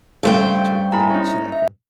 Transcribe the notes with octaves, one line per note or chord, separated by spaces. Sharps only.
G2 C#3 A3 A4 C5 F5 G5
A#3 E4 G#5 A#5 B5
C#4 D#4
E5